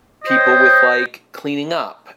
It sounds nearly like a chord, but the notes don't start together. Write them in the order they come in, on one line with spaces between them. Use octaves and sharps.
D#5 C5 G5 C#5